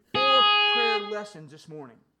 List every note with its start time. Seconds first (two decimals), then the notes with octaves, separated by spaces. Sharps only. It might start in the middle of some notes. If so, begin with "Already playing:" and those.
0.15 G#4